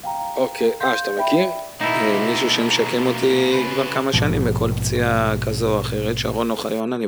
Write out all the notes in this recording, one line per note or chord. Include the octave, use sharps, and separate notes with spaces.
F5 G5 A#5
F5 C6 G6
D5 E5 G5 B5
B2 A#3 D#4 E4
C#3 B4
A#1 G#2 B2 F3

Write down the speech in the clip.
אוקיי, אה, שאתה מכיר? אה, מישהו שמשקם אותי כבר כמה שנים בכל פציעה כזו או אחרת, שרון אוחיון, אני